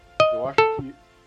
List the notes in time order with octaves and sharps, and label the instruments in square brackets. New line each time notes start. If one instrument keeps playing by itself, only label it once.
[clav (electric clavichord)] D#5
A4